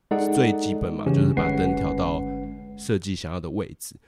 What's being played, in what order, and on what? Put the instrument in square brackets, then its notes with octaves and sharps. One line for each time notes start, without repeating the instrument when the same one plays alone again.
[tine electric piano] G#3 D#4 A4 D5 F#5
C#3 E3 C#4 G4
G1 G#3 C#4 B4 F#5 C7